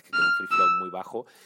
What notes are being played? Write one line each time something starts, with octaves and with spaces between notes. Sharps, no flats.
F6
E6